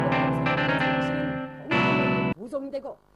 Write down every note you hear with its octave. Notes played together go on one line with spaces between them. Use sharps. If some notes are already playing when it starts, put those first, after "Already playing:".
Already playing: D2 C3 E3
C4 D4
C4 D4
C4 D4
C#4 D#4
C4 D4
C#2 B2 F#3 D4 E4